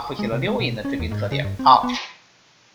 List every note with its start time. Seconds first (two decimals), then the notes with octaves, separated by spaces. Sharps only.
0.19 G#3
0.32 C3
0.47 G#3
0.60 B2
0.85 C#4
1.00 E2
1.11 G#2
1.32 C#3
1.44 G2
1.59 C4
1.83 B3